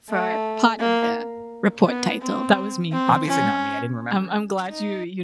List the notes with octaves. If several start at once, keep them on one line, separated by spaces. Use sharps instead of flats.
A3
A#3
B3
C4
C4
C#4
D#4